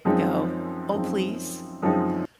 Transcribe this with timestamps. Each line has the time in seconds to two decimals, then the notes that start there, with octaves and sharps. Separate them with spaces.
0.05 F#2 F3 G#3 C4 D#4
0.94 F#2 F3 G#3 C4 D#4
1.82 F#2 F3 G#3 C4 D#4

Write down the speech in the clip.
go, Oh, please.